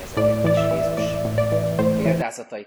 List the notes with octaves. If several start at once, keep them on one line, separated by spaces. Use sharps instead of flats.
A2 D5
E3 D5
E5
E3
A2 D5
A2
D5
E3
A2 C5
E3